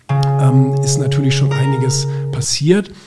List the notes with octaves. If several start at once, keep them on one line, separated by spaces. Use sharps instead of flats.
C#3
A#4